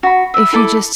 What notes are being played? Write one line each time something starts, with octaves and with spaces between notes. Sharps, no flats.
F#4 B5
E5 B5
E4 A4 B5 D6